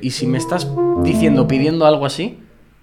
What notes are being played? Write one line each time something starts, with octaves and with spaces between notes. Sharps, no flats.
D#3
E4
C#3
F4
F2
A3
D#3
C#3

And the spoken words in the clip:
Y si me estás diciendo, pidiendo algo así,